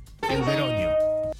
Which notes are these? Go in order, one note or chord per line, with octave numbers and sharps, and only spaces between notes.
A4
C4
A#4
F#4
D#4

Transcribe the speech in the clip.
el veroño.